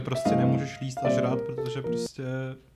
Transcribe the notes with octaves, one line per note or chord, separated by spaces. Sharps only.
E5
G2 E3 A3 C4 D#5 F5
F5
A#2 G3 C4 D5 E5
A#4
A4
F3 A#3 A#4